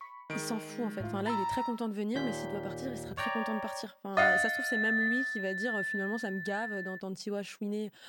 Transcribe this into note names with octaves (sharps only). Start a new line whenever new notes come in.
B5 C#6
D#3 G#3 D7
A2 F4
A#5 B5 E6 A6
D#2 A#2 G6 B6
C#5 D5 G5 A#5
D#5 F5 F#5 A6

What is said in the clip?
Il s'en fout en fait. Enfin, là, il est très content de venir, mais s'il doit partir, il sera très content de partir. Enfin, et ça se trouve, c'est même lui qui va dire euh, finalement ça me gave d'entendre Tiwa chouiner